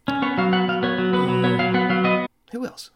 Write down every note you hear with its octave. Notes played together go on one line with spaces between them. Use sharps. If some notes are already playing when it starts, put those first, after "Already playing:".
C#4
B3 C#5
F#3 F5
B3 F#5
F#3 F5
B3 C#5
F#3
B3 B4
F#3
B3 C#5
F#3 F5
B3 F#5
F#3 F5
B3 D#5